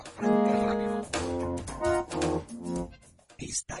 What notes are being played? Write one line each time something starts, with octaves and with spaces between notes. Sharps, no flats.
G#3 A#3 G#4
F2
F4 D#5 F#5 A#5
E2 D#3 F3
F2